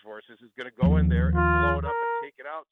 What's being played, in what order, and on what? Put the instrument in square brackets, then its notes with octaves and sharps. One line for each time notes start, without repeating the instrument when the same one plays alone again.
[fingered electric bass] D#2 F3
[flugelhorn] F4
A#4